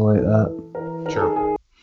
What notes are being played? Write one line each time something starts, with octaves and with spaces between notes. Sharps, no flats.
E3 A4
E3 A#4
D#3 A#4
A4
G#4
G#4